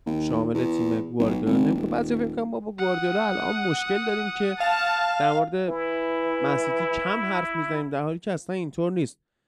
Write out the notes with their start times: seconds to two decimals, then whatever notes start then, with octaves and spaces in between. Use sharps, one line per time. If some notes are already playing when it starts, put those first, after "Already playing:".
0.06 D#2
0.54 E2
1.19 B1
1.46 G#1
1.75 D#1
2.78 F#5 D#6
4.60 F5 A5
5.68 E3 E4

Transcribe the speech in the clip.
شامل تیم گواردیولا نمی‌کنه. بعضی فکر کنم ما با گواردیولا الان مشکل داریم که در مورد منسیتی کم حرف می‌زنیم در حالی که اصلا اینطور نیست.